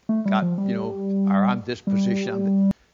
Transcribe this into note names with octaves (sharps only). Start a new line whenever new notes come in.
A3
G3
F3
G3
G3